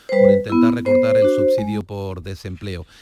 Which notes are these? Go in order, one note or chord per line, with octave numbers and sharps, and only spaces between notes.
C5
G3 B4
B3 E4
B3 C5
D4 F#4
G#3